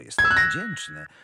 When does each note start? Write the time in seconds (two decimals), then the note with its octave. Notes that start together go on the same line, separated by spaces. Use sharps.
0.18 G#6
0.25 E6
0.31 F#6
0.37 A#6